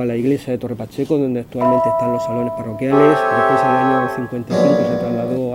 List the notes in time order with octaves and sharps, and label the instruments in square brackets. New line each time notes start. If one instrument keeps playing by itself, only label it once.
[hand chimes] E5 B5
[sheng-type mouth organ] C4 G4 A4 C#5 E5 G#5
[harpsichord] A#1 F#3 G#3 B3 D4 C#5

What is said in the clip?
a la iglesia de Torre Pacheco, donde actualmente están los salones parroquiales. Después, en el año 55, se trasladó